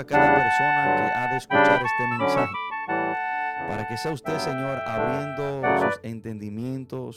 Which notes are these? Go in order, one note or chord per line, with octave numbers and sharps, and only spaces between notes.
E2 C#3 G3 D4 F#5 A5
G2 D3 F#3
C#3 G3 D4 G5 B5
A5 C#6
E6
D3 F#3 C#4 B5 D6
C#6 E6
B5 D6
A5 C#6
A2 E3 G3 F#5 A5
E2 C#3 E3
G2 F#3 B3 E5 G5
G2 D3 A3 D4
F#2 C#3 F#3 A3 D5 F#5
B4 D5